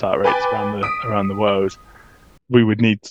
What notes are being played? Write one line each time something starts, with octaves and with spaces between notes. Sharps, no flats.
B4 G5 G#5 B5 D6 A6
D#6 B6 D7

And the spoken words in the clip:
heart rates around the around the world, we would need.